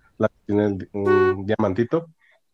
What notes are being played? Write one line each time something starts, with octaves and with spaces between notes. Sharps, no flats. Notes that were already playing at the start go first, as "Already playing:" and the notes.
F#4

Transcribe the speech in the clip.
la que tiene un diamantito.